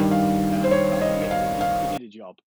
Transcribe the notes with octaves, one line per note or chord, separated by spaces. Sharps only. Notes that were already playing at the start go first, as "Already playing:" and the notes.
Already playing: G2 D#3 G3
F5
C5
C#5
D#5
F5
F5